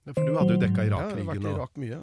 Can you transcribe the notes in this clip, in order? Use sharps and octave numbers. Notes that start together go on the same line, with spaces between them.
D#3 C5
F#3
G#2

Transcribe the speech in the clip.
Ja, For du hadde jo dekka Ja, jeg har vært i Irak mye.